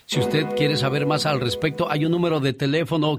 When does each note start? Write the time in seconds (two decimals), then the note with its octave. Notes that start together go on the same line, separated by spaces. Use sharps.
0.12 G#3 B3 F#4